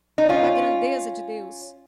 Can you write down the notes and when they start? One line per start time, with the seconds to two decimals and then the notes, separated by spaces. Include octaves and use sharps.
0.18 D#4
0.29 C#4 F4